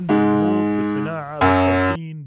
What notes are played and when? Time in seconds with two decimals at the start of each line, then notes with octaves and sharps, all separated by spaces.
0.09 G#2 G#3
1.41 F#2 F#3